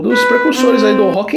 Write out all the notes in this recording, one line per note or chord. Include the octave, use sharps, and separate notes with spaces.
B4
C4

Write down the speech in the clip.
dos precursores aí do rock